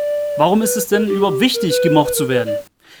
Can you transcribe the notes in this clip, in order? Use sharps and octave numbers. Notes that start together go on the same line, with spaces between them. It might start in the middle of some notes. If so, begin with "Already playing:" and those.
Already playing: D5
B4
A#4
G4
A#4
B4
B4
A#4
B4
D5